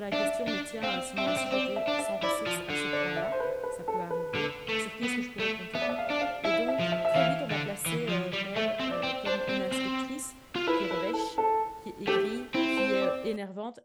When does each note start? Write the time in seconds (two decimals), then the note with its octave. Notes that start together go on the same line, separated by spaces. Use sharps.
0.12 D4 E5
0.47 D4
0.83 C4 F5
1.18 C4 E5
1.28 D4
1.37 C4
1.52 C4 D5
1.76 E5
1.88 D4
1.99 E5
2.23 E4 D5
2.46 F3
2.69 D3
2.93 D5
3.16 E5
3.32 C5
3.40 B4
3.63 B4
3.88 A4
4.11 B4
4.35 D3
4.69 A3
5.04 B3
5.40 A3
5.75 B3 E5
5.82 D5
5.89 E5
5.98 F5
6.10 D4
6.21 F5
6.45 E4 E5
6.68 E5
6.79 F3
6.92 E5
7.05 E5
7.15 E3 F5
7.51 D3
7.86 E3
8.08 F3
8.33 G3
8.56 A3 E5
8.80 C4
8.91 D5
9.03 C4
9.27 D4 C5
9.49 C4
9.73 C4
10.56 F4
10.67 E4 B4
10.91 B4
11.13 A4
11.38 A4
12.07 A3 G4
12.54 C4 E4
12.77 C5
13.02 D5